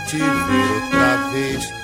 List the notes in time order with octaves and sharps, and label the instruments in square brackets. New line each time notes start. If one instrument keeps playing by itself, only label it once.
[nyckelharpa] C#4
C4
C#4